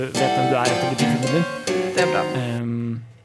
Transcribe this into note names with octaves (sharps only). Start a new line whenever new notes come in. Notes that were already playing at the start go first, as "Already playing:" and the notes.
G3 E4 A4 F#5
G#2 F3 A4 D5 G5
D3 D#3 A#3 B3
C#4 C5
G2 A#2 F#3
D#3 F#3 C5 A#5